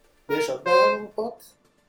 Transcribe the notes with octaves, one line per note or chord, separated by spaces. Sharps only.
A#4
C5